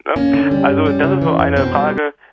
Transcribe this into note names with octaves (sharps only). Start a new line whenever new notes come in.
A#3 C#4
D3
G3
G2
G3
C#3
E3
F2
B2 C4
G3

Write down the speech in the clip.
Ne? Also das ist so eine Frage,